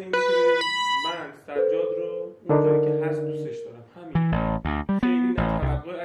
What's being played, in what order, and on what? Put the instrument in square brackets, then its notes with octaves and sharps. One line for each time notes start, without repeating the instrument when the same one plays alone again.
[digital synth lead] B4
B5
[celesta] A4 B4 C5
[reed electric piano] D3 D4 D#4 [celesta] A#4
[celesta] A#4
[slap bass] E3
A1
D2
G3
B3
A1
C2